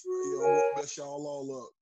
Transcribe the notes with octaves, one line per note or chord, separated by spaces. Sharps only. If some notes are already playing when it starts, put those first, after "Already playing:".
F#4
A#4 C#5 G#5